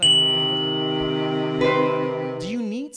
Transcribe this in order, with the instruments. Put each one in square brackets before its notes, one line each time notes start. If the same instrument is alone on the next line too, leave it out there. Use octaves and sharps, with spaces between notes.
[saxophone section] C3 D#3 [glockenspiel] F#7
[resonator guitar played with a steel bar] B4 C5